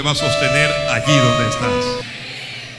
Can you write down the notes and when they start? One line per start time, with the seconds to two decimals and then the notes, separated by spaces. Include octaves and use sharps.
0.16 D5 E5
1.05 C#5 D#5
1.61 B3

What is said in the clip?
va a sostener allí donde estás.